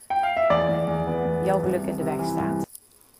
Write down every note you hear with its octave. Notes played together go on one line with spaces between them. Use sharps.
G5
F5
E5
E2 D5
E2
E2
B3
E2
E2
C2
C3
C3
E3
C2